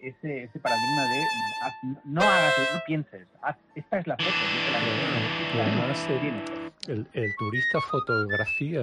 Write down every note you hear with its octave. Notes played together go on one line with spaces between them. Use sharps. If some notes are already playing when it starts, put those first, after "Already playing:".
A5
C5 E5
E3 D4
B6
C#6
A#6
C#6
D#6
F6
A6
E7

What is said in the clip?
ese, ese paradigma de no hagas, no pienses, esta es la foto, yo te la doy. Y además, el, el, turista fotografía